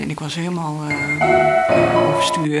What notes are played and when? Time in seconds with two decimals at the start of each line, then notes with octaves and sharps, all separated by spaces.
0.90 C7
1.21 F#4 E5 F#5
1.69 A#1 C#4 D#5 C#7 D#7
1.96 B5